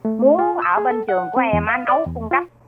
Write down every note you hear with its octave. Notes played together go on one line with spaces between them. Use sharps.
A3
F4
E6
G#4
A4
F#5
C4
E2
F5
D5
E2
F4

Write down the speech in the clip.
muốn ở bên trường của em á, nấu cung cấp